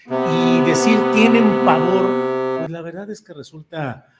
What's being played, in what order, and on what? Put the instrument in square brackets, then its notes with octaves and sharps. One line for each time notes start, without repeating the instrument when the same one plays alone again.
[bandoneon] C3 [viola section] B3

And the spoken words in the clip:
Y decir tienen pavor, pues la verdad es que resulta